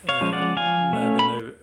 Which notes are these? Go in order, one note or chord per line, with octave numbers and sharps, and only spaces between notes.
C#5 F5
F3 G#3 C#4
D5 F#5
F3 F5 G#5
A3 C#4
B5